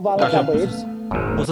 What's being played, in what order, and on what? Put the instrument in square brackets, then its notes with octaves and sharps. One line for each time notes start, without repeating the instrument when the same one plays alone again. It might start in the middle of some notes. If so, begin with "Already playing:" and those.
[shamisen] C#4 B4 F5
[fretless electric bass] A3 B3
[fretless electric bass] D#1 A3 [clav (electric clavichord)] G#1 F#2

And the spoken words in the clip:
v-am Așa lăsat, poți băieți. să, poți